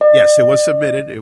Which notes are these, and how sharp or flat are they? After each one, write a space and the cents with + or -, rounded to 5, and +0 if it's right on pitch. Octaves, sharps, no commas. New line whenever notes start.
D5 +40